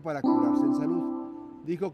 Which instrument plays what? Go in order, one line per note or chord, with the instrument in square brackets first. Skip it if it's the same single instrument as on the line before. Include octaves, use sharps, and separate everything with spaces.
[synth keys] C4 D4 E4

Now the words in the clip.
para curarse en salud. Dijo